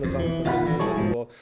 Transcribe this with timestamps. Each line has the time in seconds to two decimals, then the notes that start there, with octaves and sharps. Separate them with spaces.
0.04 F2
0.20 E3
0.45 D#3 F4 D#5 F5 F#5 B5
0.66 D3 E3
0.80 F#3 G3 E4 G#4 A4 C#5
0.96 G#2 F3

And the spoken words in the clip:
na samym stadionie było, było